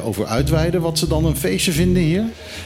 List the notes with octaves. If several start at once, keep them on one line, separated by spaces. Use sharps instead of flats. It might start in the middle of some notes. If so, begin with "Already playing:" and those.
C#2 C3 D#3
C#2 C3
F#1 F2 C3